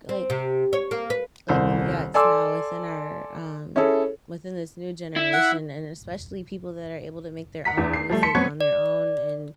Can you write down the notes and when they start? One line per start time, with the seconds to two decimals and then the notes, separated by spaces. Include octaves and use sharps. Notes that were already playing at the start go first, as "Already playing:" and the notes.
0.09 C4
0.30 C3
0.73 C#5
0.91 A#3
1.10 B4
1.48 D#1 C2 C5
2.14 A4 D5 G#5 C6 D6 E6
3.76 C#4 E4 G#4 A4
5.16 E4
5.33 F#5
7.65 F#5 A#5 B6
7.77 E2 E3 D4
7.93 C7
8.10 F3 G3 A3
8.22 A5 C6 B6 C#7
8.35 F#3 B3 C4 B4 C#6 G#6
8.61 D5